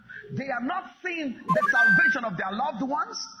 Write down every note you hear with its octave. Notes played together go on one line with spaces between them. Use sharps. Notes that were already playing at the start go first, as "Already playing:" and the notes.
C6
D#5
D6
G#6
G6